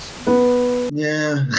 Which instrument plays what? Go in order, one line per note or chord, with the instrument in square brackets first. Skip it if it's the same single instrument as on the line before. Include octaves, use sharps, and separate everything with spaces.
[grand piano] B3 B4